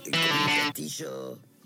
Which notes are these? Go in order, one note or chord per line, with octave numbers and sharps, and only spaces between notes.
E3
D3
D3